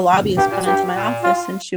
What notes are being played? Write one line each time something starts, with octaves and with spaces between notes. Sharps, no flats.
G2 G4
A#2
G2 G4
A#2
F4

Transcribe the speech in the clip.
lobbyist come into my office and she